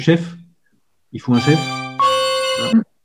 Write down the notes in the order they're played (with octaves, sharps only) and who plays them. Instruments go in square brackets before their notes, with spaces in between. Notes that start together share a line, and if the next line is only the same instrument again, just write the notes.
[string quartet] C3 G5 D6
[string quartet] C5 F#6 [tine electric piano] C#6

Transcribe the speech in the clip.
chef. Il faut un chef. Mm.